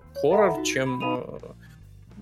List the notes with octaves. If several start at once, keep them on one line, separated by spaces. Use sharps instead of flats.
C#5
A4 D#5 E5 F#5 A#5 B5
D#4 F4 F#4
G#6
B5
D#4 F5 B5 D#6 D#7 F7